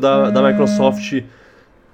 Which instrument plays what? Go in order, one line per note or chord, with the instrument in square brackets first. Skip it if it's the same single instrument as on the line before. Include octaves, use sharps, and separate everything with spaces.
[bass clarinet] G#3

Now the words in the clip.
da, da Microsoft